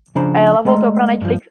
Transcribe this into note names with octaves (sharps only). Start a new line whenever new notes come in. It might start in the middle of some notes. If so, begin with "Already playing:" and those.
C#3 F3 D4 C5 A#5 B5
G#3 A3 D5 G#5 A#5 C6
G2 F3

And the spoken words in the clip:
Ela voltou pra Netflix.